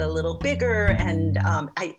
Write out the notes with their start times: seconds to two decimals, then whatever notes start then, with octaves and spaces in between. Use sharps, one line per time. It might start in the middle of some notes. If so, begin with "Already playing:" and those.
Already playing: E2
0.41 F2
0.88 A2
0.99 G2